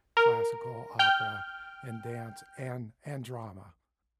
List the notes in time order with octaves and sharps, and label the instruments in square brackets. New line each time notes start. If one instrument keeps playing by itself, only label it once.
[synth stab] A#4
G5 F6 G6